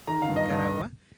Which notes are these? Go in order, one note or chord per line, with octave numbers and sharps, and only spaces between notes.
D#3 A#5
F5
G2
D#5
G2